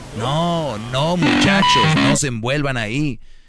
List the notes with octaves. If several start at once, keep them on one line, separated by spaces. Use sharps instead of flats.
B3 D4
G3
D#2 B5
D#3
G#3 C#4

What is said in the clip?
No, no, muchachos, no se envuelvan ahí.